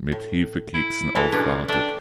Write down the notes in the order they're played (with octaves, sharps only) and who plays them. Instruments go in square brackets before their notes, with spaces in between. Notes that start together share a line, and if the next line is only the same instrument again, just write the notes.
[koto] A2
[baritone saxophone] E4
[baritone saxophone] E3 [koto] G#3 A3 A4
[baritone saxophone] F#2 [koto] B2 D4 B4
[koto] A3 G5 [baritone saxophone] D4